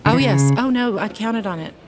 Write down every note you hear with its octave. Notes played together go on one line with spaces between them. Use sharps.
D3
E3
C#3